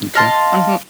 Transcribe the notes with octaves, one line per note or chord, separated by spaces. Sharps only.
D#5 F5 A5 C6